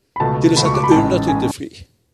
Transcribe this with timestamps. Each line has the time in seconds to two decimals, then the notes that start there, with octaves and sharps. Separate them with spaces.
0.16 B5
0.20 C#2 B2 A3 A5
0.56 C#2 B2 A3 B5
0.65 C#6
0.74 D6
0.84 B5
0.91 A1 G#2 G#3 C#4 A5
1.28 G#3 C#4 G#5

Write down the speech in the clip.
Til å sette undertrykte fri.